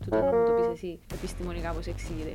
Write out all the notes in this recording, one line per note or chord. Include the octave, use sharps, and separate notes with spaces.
A2
C#4
A#3